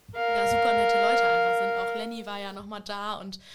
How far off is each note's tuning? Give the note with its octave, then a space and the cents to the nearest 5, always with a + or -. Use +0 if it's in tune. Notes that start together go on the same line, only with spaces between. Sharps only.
A#4 +0 F5 +0